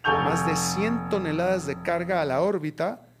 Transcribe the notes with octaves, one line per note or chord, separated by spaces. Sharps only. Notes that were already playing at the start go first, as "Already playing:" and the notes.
F1 A4 G#5 C#6 G6 F7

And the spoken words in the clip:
más de 100 toneladas de carga a la órbita